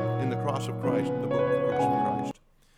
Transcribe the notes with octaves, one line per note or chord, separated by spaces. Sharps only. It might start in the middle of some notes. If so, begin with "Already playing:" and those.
Already playing: A#2 F#3 A#3 D#4 C#5
C#3 F3 B3 B4
C#5
B4
C#5
F#5
B2 G#3 C#4 F4 G#5